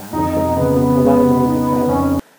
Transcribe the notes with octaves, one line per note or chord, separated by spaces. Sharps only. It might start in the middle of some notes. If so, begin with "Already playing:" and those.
F2 D#4
C#3 B3
G#3
D#4
F2 C#4